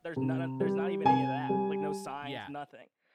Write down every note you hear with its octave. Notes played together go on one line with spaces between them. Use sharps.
C3
G3
C3 G#5
G3